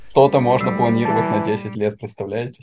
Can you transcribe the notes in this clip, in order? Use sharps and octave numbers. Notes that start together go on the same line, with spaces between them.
D2 G3
F#3 G#3
E3 A5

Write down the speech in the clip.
Что-то можно планировать на 10 лет, представляете?